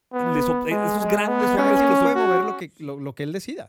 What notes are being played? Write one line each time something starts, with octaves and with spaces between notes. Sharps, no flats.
B3
G#3
G#3
B3
C#4
F#4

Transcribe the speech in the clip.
esos grandes cada hombres quien que lo puede mover lo que, lo, que él decida.